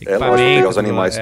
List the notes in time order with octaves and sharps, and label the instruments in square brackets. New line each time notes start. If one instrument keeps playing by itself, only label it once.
[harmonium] F#4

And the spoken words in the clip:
É lógico, pra pegar os animais é.